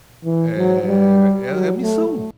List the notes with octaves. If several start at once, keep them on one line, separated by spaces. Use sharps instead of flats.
E3
F#3
G3
F#3
A3